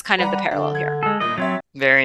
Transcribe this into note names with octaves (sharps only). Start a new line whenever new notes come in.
G3 B4 F#5 A#5
D3 D4
G#6
G#3 A4
G1 A#2 D#5
F#3 C4 E5 G#6 A6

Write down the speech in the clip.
kind of the parallel here. Very